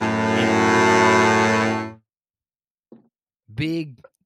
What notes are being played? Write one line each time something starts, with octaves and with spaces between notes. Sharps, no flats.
F#2 A2